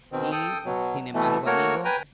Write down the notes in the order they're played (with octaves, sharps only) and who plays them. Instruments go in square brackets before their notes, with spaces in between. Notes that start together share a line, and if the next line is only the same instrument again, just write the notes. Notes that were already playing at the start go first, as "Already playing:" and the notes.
[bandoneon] B2 D#3 C4
A4 G5 D#6
B2 F#3
B2 E3 A3
A3 A#3 F#4 A#4 C#5
B4 G5 G#5 A#5